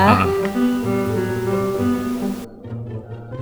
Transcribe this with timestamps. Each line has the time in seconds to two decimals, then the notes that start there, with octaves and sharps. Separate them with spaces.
0.24 G4
0.54 B3
0.85 G3
1.15 F#3
1.46 G3
1.78 B3